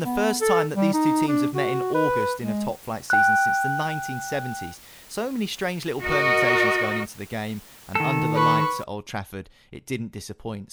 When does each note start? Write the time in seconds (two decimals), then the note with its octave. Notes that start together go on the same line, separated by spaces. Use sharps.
0.04 B3
0.41 A4
0.76 G3
0.93 D#4
1.28 D4
1.55 F#4
1.95 B4
2.42 G#3
3.10 G5 F#6
6.01 F#4 A#4 D#5
7.95 D#3 A4
8.35 B4 C#6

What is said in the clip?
The first time that these two teams have met in August in a top flight season since the 1970s. So many strange little permutations going into the game. And under the lights at Old Trafford, it didn't disappoint.